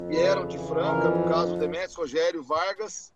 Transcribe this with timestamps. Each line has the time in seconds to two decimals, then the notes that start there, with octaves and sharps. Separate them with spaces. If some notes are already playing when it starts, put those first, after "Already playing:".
Already playing: F2
0.13 C#3 B4
0.47 E3
0.83 F2 A#4